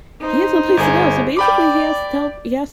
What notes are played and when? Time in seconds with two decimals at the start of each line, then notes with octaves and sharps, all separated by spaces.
0.21 D#4 C5
0.77 G1 G#4
1.37 D5 G5 B5 D6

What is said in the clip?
he has no place to go. So basically he has to tell he has